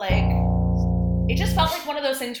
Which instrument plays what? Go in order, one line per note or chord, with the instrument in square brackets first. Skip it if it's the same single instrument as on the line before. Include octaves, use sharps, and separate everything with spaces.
[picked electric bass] A#1 F2